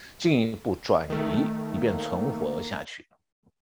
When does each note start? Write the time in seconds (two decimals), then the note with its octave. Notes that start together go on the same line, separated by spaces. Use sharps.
1.10 D#3 A3
1.74 A#3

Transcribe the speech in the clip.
进一步转移，以便存活下去。